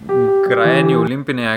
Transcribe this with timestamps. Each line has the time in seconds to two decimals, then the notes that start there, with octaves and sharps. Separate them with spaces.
0.09 G4
0.28 G4
0.46 G3
0.64 E3
0.82 G4